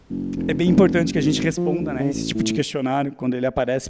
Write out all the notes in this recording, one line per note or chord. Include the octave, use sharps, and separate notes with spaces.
F#1
F1
F1
F#1
G#1
F3
D2
C#3
A1
A2